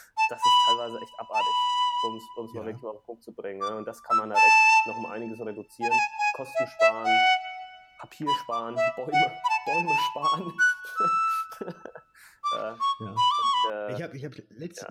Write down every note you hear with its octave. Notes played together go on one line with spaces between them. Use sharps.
A5
B5
A5
B5
D6
E6
A5
G#5
A5
G#5
G#5
E5
E5
F#5
B5
D6
E5
F#5
B5
A5
G#5
A5
A5
B5
C#6
F#6
E6
D6
C#6
B5
D6
C#6
B5